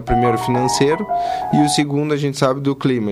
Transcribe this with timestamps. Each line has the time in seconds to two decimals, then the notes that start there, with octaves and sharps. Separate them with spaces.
0.08 F#5
0.25 C#6
0.41 A#5
0.54 G#5
0.64 A#5
0.74 B5
0.91 B5
1.09 F5
1.25 F#5
1.42 G#5
1.51 F#5
1.58 G#5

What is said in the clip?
Primeiro, financeiro, e o segundo, a gente sabe do clima.